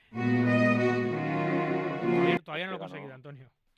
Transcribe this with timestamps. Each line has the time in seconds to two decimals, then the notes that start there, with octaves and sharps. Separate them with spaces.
0.16 A#2 G#3 B3 F#4
0.47 D#5
0.78 F#4
1.08 D#3 F#3 C#4 F4 F#4
2.01 C#3 F3 A#3 C#4 F4